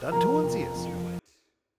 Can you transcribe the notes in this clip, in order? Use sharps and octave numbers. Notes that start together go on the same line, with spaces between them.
F3 A#4 A#5
F2
F2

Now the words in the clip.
dann tun Sie es.